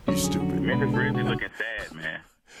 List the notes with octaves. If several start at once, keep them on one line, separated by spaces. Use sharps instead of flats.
F2 D3 F#3 C#4 C#5
G#4
F#4
C#2 B2 G#3 B3 D4 B4
A4
F#4